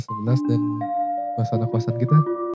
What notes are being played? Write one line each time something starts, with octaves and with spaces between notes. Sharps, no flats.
C6
D4
D4
D4
F5
F5
D5
F5
F4
F4
D5
D6
F4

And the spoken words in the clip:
sebelas dan suasana kosan kita